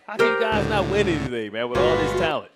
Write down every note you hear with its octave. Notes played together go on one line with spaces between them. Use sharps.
G4 A#4 C5
C#2 A2 D3
G1 A#2 G#3 F4 F#4 B4